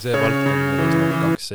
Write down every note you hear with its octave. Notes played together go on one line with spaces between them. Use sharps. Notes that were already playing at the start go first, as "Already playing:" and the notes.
C#3 C#5
C#3
E3
E3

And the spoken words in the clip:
see valdkond, milles need kaks